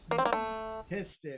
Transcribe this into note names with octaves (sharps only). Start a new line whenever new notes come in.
A#3
C4
A#3
A3